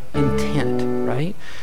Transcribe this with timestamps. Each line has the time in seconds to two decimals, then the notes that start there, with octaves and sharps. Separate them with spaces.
0.14 C#2 G#3 D4 A4
0.54 B2 D5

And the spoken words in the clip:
intent, right?